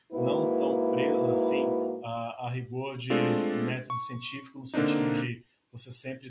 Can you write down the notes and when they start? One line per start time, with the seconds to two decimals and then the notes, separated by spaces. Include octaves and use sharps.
0.12 G#2 A#3 E4 F#4 B4
3.10 G#3 A3 C4 D4 F4 A4
3.90 C#6
4.74 D3 A#3 C4 D4 D#4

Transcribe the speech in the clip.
não tão presa assim a, a, rigor de método científico, no sentido de você sempre